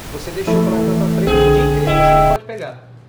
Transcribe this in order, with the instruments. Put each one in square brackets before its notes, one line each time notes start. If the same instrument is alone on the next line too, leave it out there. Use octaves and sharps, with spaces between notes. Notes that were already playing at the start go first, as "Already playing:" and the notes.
[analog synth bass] F3 [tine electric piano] A3 E4 A4
[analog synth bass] E3
[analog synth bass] B1 [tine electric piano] D3 C4 [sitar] G#4
[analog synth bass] D#1 [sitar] E4 [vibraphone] D#5 G5